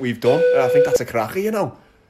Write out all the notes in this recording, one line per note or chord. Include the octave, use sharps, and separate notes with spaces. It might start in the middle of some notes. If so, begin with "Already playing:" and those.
B4